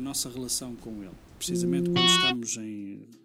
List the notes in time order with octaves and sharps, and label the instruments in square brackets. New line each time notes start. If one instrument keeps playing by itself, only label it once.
[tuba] F3
[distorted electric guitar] F#4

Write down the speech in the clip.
nossa relação com ele. Precisamente quando estamos em,